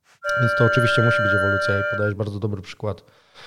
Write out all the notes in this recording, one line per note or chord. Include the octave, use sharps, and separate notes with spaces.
D5 F6 G6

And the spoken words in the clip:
Więc to oczywiście musi być ewolucja i podajesz bardzo dobry przykład